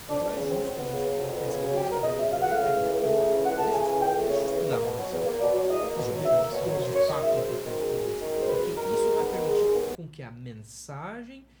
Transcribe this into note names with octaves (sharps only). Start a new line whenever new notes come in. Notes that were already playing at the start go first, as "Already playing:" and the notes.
F2 D4
B3 D4
C#3 C#4
F#3 C4
F2 C4
B3
C#3
F#3
F2
B3
C#3
F#3
F2 G4
B3 A#4
C#3 D#5
F#3 E5
C#2 F5
F#5
A3 F5
C#3
E3
C#2
A3
C#3
E3
C#2 F#5
A3 A5
C#3 G#5
E3 G#5
C#2 G5
A3
C#3 C#5
E3
E2
A#3
B2
F#3
E2
A#3
B2 D5
F#3
E2 D#5
A#3
B2
F#3
E2 E5
A#3
B2 C#5
F#3
F#2 C5
F#2 C#5
D#3 D#5
G#3 E5
F#2 C5
F#2
D#3
G#3
F#2
F#2
D#3
G#3
C5
F#2 B4
F#2
D#3 A#4
G#3
D#2
B3
D#3
G#3
D#2
B3